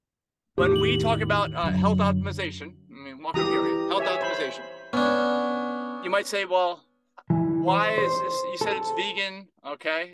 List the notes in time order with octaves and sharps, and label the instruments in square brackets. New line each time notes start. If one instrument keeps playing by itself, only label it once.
[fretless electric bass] E2 A2 D#3 [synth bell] G4
[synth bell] F#7
[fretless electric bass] F#2 D3 F#3
[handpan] E3 G4 [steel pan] A#5 D#6
[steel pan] C#5 E5 G#5
C5 B5
[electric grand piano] B3 [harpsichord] C#4 D4
[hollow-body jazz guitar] E3
C5
C5
A4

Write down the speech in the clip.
when we talk about uh, health optimization, I mean, walk over here. Health optimization. You might say, well, why is this? You said it's vegan, okay?